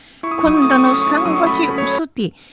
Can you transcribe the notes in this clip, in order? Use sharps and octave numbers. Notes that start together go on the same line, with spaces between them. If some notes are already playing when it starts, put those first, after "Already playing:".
E4 C#6
D#6
C#6
F#3 D#6
C#6
A3 D#6
C#6
D#6
C#4 C#6
D#6
C#6
E4 D#6
C#6
F#3 D#6
C#6
A3 B5
C#4
C#5